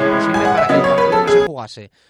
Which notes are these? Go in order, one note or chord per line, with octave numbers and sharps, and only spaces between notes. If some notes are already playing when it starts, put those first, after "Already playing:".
Already playing: A2 E3 G#3 C#4
G#5
F#5
E5
C#3 F#3 B3 D#5
C#5
B4
A4
G#4